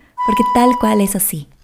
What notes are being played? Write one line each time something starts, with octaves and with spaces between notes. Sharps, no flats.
B5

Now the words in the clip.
porque tal cual es así.